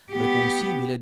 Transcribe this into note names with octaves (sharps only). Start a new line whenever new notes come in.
B3 G4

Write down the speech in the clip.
berkongsi bila